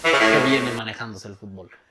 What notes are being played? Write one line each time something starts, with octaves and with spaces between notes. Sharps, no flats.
E3
C#3
A2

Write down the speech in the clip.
que viene manejándose el fútbol.